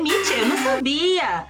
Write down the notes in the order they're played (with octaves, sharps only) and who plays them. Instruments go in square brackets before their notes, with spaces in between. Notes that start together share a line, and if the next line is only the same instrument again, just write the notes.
[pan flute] G4
D#4
D4
C4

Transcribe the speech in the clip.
Mentira, eu não sabia.